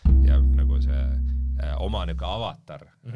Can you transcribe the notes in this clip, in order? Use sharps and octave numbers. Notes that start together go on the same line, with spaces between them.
C2 A#3